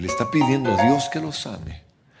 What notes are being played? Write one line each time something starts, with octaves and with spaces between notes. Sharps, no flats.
C#5
D#4 G5 A#5
F4 B4 C5 A5
C#5 F5 F#5 A#5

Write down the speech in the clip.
le está pidiendo a Dios que lo sane,